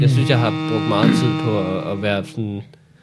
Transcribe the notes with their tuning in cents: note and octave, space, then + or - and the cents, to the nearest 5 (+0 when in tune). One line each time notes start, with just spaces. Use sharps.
D#3 +15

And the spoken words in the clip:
Jeg synes, jeg har brugt meget tid på at, at være sådan